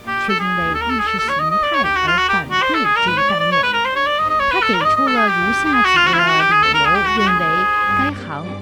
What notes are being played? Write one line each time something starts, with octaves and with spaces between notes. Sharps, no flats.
G4
A4
G#4
A4
A#4
A4
G#4
A4
A4
C#5
D#5
D#5
D5
C#5
G4
F#4
F4
F#4
G4
F#4
C5
A4
G#4
A#4
B4
C#5
D5
D5
C#5
B4
A#4
C5
C#5
D5
D#5
D#5
C#5
B4
A4
A#4
D5
D#5
D#5
A4
G#4
G4
G4
G#4
F#4
F4
F#4
E4
F4
F#4
G4
G#4
A4
A#4
G#4
G4
F#4
F#4
G#4
G#4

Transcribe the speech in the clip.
却因为意识形态而反对这一概念。他给出了如下几个理由，认为该行